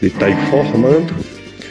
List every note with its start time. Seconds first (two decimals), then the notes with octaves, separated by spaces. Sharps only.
0.15 D3 D#3 G#3 C4 D4
0.69 E3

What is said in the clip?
de estar informando